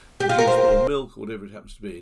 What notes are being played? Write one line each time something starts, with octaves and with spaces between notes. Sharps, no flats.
G4
F4
A#4
C5